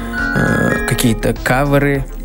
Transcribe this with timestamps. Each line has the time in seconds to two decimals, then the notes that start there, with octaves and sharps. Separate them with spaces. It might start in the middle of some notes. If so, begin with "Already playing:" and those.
Already playing: A#3
0.13 F#6
0.18 C#4 F6
0.36 G#6
0.45 A#3
0.53 G#6
0.70 G#4 A#6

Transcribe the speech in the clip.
Э, какие-то каверы